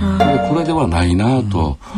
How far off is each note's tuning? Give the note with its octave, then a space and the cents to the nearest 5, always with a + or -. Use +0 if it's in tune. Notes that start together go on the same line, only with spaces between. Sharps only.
A#4 +0 D5 +0 F5 +0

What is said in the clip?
でこれではないなぁと、